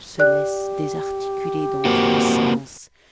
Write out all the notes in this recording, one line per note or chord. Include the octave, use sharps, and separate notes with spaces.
G4 D5 F#6
A#3 C4 F#4